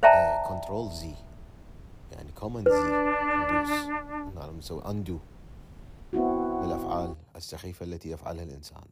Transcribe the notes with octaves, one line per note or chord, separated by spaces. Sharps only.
C5 D5 E5 G5 A5 A#5
D4 B4
B3 C4 E4 F#4